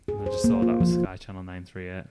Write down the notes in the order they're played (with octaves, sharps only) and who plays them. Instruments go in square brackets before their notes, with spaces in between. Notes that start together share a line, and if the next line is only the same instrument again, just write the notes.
[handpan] G#4
C5
A#3
F4
F3